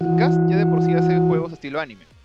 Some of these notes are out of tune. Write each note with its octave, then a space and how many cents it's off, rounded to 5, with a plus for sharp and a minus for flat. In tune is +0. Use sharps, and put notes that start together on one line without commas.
E3 +10 F#4 -20